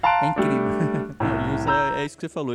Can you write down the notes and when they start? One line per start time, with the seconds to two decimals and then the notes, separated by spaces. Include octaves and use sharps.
0.03 F5 A5 A#5 C6 F#6 D7
0.36 G3 A3 D4
1.20 C2 A2
1.67 A#5 E6 G6